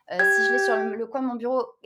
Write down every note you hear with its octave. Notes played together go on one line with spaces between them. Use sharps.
G4 G#6